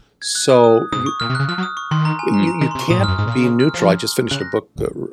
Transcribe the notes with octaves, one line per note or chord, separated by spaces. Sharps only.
G#6
F#6
D#6
D#6
G#2 D#6
C#6
A#2 F6
C3
C#3 F#6
F3 F6
F#3
D#6
C#6
D#3 C6
A#5
G#5
A#5
A#5
D#3 A#5
C6
C3
C#6
A#2 D#6
G#2
F#2 F6
G#2 D#6
A#2
C#3 F6
F6
F3
C#3 F#6
A#6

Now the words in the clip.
So you. Mm. You, you can't be neutral. I just finished a book, uh,